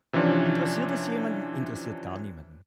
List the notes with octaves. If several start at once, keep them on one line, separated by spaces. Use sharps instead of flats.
C3 E3 F3 C#4 D4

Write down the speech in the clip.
Interessiert es jemanden? Interessiert gar niemanden.